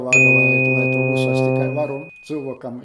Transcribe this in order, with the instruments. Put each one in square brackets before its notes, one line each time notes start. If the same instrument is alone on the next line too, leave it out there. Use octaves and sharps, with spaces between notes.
[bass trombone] C3 [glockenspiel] D#7